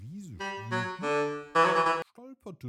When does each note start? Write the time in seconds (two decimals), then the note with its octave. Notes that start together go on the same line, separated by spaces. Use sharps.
0.40 G3
0.71 F#3
1.02 D3
1.55 E3
1.65 F#3
1.75 E3
1.86 E3